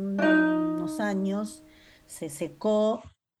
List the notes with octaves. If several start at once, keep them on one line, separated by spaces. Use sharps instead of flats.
D4 D#4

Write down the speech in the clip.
unos años, se secó